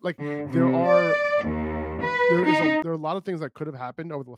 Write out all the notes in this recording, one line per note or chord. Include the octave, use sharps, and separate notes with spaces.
D3
C3
D5
D#2
B4
D#4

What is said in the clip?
Like there are there is a there are a lot of things that could have happened over the